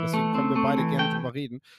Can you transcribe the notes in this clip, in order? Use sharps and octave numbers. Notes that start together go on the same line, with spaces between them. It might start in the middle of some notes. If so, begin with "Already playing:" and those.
Already playing: E3
A3
C4
A3
E3
A3 G5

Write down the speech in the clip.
Deswegen können wir beide gerne drüber reden,